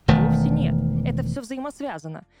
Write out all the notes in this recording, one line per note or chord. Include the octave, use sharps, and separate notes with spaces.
E1 D#3 A3